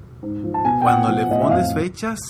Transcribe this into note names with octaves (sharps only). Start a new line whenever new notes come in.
G#2
F3
A5
B2 G#5
G5
B2 F#5
F3
A2 D#5
E5
F2 F5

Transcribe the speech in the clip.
cuando le pones fecha,